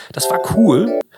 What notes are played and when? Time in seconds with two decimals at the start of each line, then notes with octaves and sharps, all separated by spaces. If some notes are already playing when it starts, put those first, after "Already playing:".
0.21 G4 C5 E5 F#5 A5
0.40 F#4 E5
0.53 A#4 C#5
0.72 D4 F4
0.86 A4 B4 C#5 D5 E5 G5